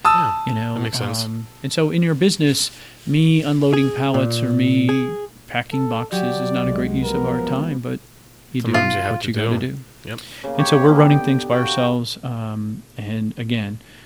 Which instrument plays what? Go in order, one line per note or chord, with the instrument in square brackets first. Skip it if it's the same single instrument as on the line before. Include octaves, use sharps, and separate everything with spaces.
[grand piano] A5 D#6 E6
[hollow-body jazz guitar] G#4
A#2
G#4
[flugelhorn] A4
[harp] F#3 G4 [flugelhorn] D5
[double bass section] C2 C3 G#3
[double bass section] F3 G#3 B3 [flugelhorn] A#4
[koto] F4
[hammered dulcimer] C#3 A#3
[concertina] G4 C#5
[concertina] A#3 C#4 [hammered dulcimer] B3 D#4 G4
[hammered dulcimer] D3 [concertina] G5
[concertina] F#4 G5 [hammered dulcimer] A#4 F5